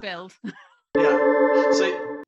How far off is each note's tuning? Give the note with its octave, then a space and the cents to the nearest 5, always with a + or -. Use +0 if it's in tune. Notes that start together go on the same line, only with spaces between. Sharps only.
D4 -30 A4 +0 C5 -10